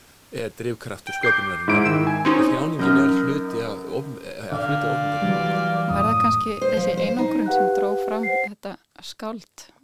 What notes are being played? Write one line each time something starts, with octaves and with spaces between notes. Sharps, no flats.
G5
D6 G6 C7
G#2 E4 D7
D#3 E6
G#5
C4 C#4 D#4
F#2 D#4 A#4 D#5
D3 D5 F5
E3 F#3 G3
F#2 A2 D#6
C5
F3
C5
D#4
G4 B4 F5 F#5 G#5 F#6
C5 F#5 C7